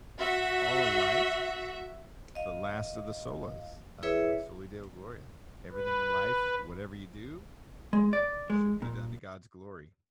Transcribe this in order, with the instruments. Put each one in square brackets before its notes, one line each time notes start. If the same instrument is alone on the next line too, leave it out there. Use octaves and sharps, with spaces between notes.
[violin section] F#4 E5
[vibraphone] D#5 F5
E4 G#4 B4 C#5 E5
[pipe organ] B4
[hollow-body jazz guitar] G#3
D5
G#3
A#2